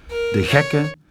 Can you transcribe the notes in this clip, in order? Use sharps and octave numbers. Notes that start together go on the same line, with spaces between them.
A#4
C#5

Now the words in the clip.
de gekke